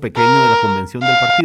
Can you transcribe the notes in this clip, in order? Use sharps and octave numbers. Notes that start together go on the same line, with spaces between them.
A#4
F5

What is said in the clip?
pequeño de la convención del partido.